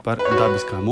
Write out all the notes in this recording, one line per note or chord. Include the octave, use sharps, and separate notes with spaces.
B4
C#5
F#4
B4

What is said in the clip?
par dabiskām